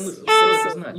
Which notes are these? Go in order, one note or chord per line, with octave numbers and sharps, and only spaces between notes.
A4